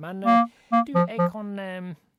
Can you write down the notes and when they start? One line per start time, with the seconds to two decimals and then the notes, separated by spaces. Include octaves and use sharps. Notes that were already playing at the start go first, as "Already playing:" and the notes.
0.26 A#3
0.72 A#3
0.95 F3
1.18 F3